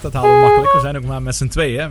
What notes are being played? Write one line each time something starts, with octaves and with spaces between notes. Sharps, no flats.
G#4
C#5